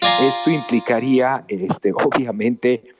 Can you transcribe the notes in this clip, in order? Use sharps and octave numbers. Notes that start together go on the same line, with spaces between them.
F4 D5 G#5 A#5 C6